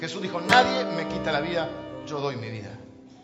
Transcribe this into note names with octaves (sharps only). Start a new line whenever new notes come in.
D#4 D5
G3 E5